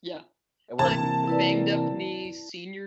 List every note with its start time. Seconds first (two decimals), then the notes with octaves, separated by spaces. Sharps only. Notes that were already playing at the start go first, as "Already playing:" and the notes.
0.79 C3 E3 A#3 A5 G#6
1.28 E4 B4 D5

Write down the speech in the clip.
yeah. Where Playing a banged up knee, senior